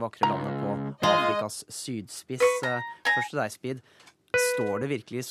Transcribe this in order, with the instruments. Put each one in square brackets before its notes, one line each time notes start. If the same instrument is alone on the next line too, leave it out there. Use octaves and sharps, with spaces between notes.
[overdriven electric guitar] C#2 [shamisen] A#5
[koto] G#3 [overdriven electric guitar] F4 [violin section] D#5
[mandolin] B4 C#6
A#5
G#5 A#5
[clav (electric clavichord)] B4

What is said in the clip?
vakre landet på Afrikas sydspiss. Først til deg, Spid. Står det virkelig